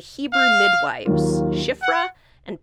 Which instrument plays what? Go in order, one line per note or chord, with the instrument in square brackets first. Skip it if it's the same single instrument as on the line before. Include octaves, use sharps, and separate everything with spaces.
[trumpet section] F5
[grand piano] D#2 D#3 F#3 A#3 F4
[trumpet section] F#5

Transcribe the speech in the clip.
Hebrew midwives, Shiphrah and